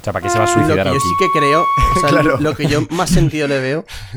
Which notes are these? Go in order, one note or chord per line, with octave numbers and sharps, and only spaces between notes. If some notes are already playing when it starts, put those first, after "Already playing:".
F4
C#6